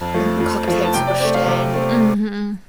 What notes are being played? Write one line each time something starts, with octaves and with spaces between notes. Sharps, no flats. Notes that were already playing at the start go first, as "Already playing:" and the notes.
Already playing: F2 A5
F3 A3
F2
F3 A3
A5
C3 G5
D5
A3 C4 D5
F5
C3
A3 C4